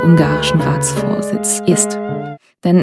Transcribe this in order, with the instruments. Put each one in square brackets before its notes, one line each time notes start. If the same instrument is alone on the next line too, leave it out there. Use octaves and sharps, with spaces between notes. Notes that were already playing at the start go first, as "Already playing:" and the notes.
Already playing: [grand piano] G#3 [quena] B4
[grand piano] D2
[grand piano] C#3 [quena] B4
[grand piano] G#3 [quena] D5
[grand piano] G#3 [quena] F5
[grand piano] G#3
D3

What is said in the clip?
ungarischen Ratsvorsitz ist. Denn